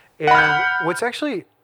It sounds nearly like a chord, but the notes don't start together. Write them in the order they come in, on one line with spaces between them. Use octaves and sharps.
F#5 B5 F6 G6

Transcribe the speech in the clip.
and what's actually